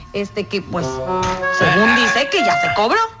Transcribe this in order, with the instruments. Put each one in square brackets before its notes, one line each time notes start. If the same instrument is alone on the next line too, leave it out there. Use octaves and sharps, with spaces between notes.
[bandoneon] C3
F#3
C#5
F5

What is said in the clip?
este que pues según dice que ya se cobró.